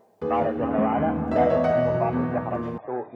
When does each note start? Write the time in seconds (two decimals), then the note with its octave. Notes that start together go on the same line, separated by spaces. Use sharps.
0.21 D#2 G#4 B4
0.40 D#2
0.60 C#3
0.78 G#3
0.98 D#2
1.17 D#2
1.31 E5
1.36 E2 B4 D#5
1.50 C#5 E5
1.55 E2
1.64 D#5 F#5
1.75 B2
1.93 F#3
2.13 E2
2.31 E2
2.51 A#2